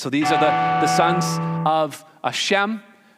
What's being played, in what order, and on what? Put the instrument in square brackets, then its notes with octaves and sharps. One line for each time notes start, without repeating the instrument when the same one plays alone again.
[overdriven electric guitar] E3 D4 [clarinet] F#5